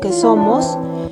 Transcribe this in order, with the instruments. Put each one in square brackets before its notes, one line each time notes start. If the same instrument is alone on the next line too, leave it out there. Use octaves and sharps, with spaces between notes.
[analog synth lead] F4
E4
D4
[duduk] E3 [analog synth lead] C4